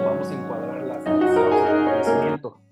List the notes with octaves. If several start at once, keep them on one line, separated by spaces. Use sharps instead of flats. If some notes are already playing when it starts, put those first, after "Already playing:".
Already playing: G#2 D#3 F#3 C#4 C#5
F#2 F#3 D#4 D#5
F#4 F#5
A#4 A#5
G#4 G#5
D#4 D#5
C#4 C#5
A#3 A#4